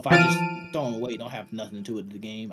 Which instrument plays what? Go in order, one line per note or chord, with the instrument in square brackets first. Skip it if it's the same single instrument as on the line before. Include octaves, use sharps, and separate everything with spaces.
[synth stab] E3 F3 A5 F6 D7 D#7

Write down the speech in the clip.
if I just throw them away, don't have nothing to do with the game.